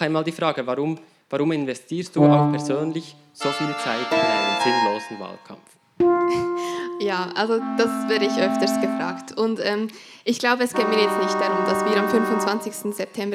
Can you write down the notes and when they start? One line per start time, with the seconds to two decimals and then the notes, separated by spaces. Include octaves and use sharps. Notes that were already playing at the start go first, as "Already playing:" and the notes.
2.17 D3
3.41 D4 A4 F5 E6
3.78 A#3
4.11 A#3 C4 E4 A5
4.60 C5 G#5 A#5
6.00 F4
7.58 A3 C4
10.74 G3 D#4 F#4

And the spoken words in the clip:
einmal die Frage, warum, warum investierst du auch persönlich so viel Zeit in einen sinnlosen Wahlkampf? Ja, also das werde ich öfters gefragt. Und ähm, ich glaube, es geht mir jetzt nicht darum, dass wir am 25. September